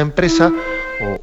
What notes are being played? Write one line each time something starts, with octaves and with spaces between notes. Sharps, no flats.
E4
C5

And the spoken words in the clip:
empresa o,